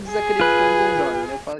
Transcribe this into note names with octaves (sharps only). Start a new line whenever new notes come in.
G#4
F4 B4